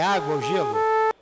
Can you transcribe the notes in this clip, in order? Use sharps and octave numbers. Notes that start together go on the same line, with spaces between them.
G#4
G#4
A4